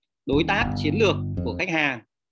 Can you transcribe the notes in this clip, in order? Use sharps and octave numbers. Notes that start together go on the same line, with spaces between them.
D#1
G1
F2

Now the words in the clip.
đối tác chiến lược của khách hàng.